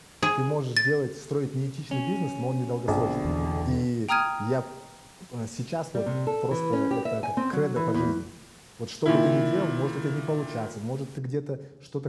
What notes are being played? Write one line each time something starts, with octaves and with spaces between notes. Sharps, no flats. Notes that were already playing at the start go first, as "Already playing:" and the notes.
G#4
A6
C#4
A#1 B2 D3
E2
G5 A#5 D#6 F6 G#6 D#7
G3
C3
A4
E3
C#4
G4
E5
G#5
C4
F#3
E3
E2
A#2 D#3 E4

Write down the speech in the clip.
Ты можешь делать, строить неэтичный бизнес, но он недолгосрочный. И я э, сейчас вот просто это как кредо по жизни. Вот что бы ты ни делал, может у тебя не получаться, может ты где-то что-то